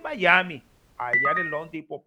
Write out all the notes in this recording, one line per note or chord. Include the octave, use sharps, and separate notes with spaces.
B6
D#6
A#6